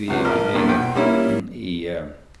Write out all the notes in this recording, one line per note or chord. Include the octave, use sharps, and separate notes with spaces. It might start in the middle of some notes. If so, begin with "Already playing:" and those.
C#2 C3
A1 A#4 F6
E2 G2 A#2
B1 G5
G3 A#3 C#4 E4